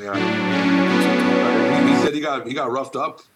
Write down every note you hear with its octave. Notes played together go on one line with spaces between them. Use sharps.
A2 F#3 D4
C#4
B3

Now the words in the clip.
Yeah, yeah, yeah, I think so too. right. He, he said he got he got roughed up